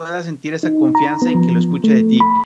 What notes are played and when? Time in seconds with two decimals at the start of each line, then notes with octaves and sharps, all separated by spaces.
0.63 D#4
0.95 A#5
1.22 B3
1.35 F3
1.84 A3
2.20 B5